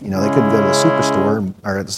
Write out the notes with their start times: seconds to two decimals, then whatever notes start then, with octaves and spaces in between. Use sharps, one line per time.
0.12 C#3 G#3 C#4 E4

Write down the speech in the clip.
You know, they couldn't go to the superstore or